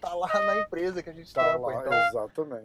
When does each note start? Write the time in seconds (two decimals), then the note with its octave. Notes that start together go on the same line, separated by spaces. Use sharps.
0.30 D#5
1.37 E5
1.91 F5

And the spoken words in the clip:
tá lá na empresa que a gente Tá trampa. lá, então exatamente.